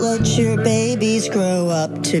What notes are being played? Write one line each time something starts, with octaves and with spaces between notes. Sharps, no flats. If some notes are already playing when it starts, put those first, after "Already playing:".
A#2 D#3 A3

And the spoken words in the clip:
let your babies grow up to